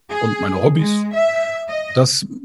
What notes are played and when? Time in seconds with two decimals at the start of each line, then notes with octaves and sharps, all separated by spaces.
0.10 G#4
0.78 G#3
1.13 E5
1.69 D#5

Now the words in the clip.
und meine Hobbys. Das